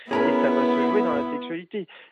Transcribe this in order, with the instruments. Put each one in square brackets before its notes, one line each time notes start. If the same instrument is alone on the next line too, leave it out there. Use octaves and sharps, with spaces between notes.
[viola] B3 [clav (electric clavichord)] C#4 A#4 B4 [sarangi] E4 [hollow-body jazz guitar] G#4 A#5 B5